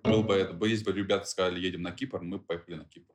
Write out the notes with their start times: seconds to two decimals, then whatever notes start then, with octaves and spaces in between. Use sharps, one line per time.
0.05 B2 A3 C#4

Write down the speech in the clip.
Был бы это, если бы ребята сказали, едем на Кипр, мы поехали на Кипр.